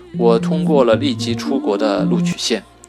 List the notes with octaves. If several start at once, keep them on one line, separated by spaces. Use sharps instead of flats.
F3
F3
A#3
A2
A#3
D4
D4
F3